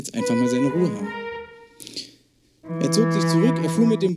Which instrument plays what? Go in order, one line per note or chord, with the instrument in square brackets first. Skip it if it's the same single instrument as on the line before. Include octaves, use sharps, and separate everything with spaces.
[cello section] B4
G#3
A#4
[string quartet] E3